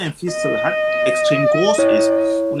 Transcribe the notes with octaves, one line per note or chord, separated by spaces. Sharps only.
D#5
E4 C#5